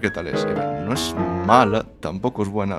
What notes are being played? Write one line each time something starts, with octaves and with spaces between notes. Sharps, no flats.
G#6
D#3 G#3 G#4 B4 C#5
D3 F5
E2
F#2 F3
A#4 D6 F#6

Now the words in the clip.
qué tal es. Y a ver, no es mala, tampoco es buena.